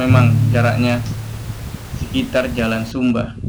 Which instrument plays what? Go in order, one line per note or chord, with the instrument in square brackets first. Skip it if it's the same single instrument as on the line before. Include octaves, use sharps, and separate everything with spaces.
[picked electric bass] A2 D3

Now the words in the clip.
memang jaraknya sekitar Jalan Sumba,